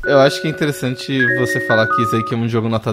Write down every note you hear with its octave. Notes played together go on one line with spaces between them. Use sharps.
F#4 C#5 F#6
G#6
D#4 F#4 C#5 A#6
A#6
F#6
D#6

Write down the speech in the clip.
Eu acho que é interessante você falar que isso aí que é um jogo nota